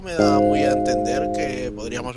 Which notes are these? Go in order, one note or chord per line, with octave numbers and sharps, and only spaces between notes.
G#2 F#4 C5 F5